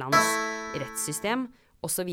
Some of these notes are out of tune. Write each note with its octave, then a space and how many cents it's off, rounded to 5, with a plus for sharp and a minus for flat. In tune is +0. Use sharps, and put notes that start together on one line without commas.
A3 +0 E4 +0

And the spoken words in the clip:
lands rettssystem osv.